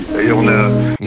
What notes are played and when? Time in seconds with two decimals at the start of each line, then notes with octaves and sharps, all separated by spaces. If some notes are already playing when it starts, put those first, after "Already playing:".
0.08 D#4
0.25 B2
0.40 G#3
0.57 B2
0.72 D#4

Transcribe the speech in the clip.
on a, Mm.